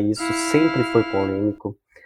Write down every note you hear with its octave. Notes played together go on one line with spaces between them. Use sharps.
E4 F5